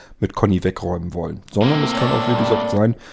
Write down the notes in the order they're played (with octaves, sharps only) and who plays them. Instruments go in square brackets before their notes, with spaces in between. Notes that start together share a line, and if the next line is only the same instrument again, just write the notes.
[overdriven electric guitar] A2 A#3 [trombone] C3 [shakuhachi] C4
[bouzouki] C#4 D4
[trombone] G2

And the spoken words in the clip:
mit Conny wegräumen wollen. Sondern es kann auch, wie gesagt, sein,